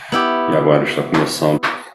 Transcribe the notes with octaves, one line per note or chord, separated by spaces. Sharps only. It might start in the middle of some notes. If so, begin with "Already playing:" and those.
B3 E4 G4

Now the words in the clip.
e agora está começando